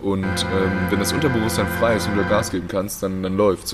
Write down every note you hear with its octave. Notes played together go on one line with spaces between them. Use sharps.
F2 A2 F3 B4 C5 G5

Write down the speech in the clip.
Und ähm, wenn das Unterbewusstsein frei ist und du Gas geben kannst, dann, dann läuft's.